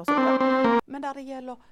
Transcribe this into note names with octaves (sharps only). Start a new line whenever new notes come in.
D4
C4
C4
A#3